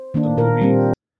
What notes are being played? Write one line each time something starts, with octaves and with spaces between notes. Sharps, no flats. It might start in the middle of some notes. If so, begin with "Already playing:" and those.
Already playing: C5
D#3 A#3 D4
A#2 A#4
G3 C4